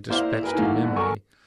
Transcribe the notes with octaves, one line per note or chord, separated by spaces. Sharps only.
A#3 E4 C5 D5 F5
G#4 A#4 B4 G#5
D#3 E3 F#3 A3 A#3
G1 F#5
A4 A#4 G#5 C#6